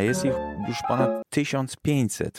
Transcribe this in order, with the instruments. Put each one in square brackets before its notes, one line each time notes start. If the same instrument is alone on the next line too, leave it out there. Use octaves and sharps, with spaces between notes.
[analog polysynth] G1 D#2 F#3 [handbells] G6
[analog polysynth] D2 A5 [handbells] C5
[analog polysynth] F5 G#5
[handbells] G5 [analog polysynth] G#5 D#6 E6
[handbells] A3 F4 C#5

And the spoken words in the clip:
jest ich już ponad 1500